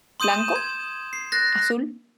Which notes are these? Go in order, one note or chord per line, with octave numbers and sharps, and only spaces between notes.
C6 D#6 G6 D#7 E7
G#6
C7
F#6 A6 A#6